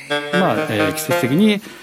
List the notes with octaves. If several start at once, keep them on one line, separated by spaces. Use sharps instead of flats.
D3
D3
D#3
D#3
F3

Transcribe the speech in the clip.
まあえー、季節的に